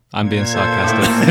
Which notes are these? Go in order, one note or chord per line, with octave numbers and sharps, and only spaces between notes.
A#2 G#6
A4 C5 A5
A2 A#3